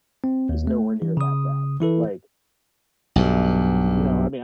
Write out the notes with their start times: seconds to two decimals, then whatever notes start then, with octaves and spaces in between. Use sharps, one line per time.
0.24 C4
0.49 D#2
0.67 A3
1.02 E3
1.17 C#3 D#6
1.80 E3 E4 A4 B4
3.16 B1 G2